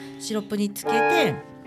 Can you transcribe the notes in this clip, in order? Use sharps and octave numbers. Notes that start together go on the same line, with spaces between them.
D3 A#4 D5 G#5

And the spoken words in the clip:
シロップにつけて